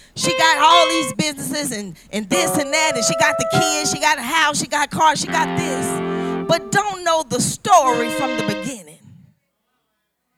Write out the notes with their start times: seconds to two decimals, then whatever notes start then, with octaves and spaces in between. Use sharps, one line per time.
0.22 C5
0.71 C5 C#6
2.32 F#3 C#5 D6
2.73 E5
3.53 G4 F#5 F6
5.28 F2 A3 G4
7.83 D#4 C5